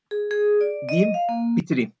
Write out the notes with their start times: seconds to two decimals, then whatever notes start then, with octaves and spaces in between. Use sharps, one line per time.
0.11 G#4
0.31 G#4
0.61 D5
0.89 D#5
1.14 F5
1.29 A#3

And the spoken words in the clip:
diyeyim bitireyim.